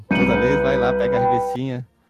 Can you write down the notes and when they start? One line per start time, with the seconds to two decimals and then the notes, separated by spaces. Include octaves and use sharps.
0.11 C2 B4 G6 C#7 D#7 F#7
1.12 G5 B5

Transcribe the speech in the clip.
Toda vez vai lá, pega a revistinha.